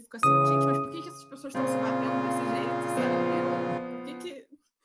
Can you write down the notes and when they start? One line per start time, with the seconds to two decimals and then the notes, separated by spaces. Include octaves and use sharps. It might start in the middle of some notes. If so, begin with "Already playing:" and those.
0.23 C#3 E3 C#4 D#6
1.55 A#2 C#3 C4 F4
2.97 F3 B3 C5